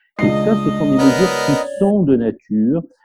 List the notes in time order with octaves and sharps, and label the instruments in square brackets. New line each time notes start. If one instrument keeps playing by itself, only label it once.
[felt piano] C#2 D4 C7 [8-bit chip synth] G#3 [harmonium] D#5
[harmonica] B3 A#4 [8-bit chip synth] C#5 D5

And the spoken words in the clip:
Et ça, ce sont des mesures qui sont de nature